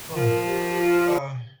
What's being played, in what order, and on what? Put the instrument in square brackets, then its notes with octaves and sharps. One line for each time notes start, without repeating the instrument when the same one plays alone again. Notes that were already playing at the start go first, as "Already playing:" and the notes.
[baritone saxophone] F3 [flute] A#4
[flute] G4
F4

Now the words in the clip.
Bom, uh,